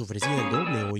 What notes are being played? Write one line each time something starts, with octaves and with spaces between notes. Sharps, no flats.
B4 C#5 G#5
A#3 C#4 G#4
E6
G#4 A#4 D5 G5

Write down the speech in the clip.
ofrecía el doble o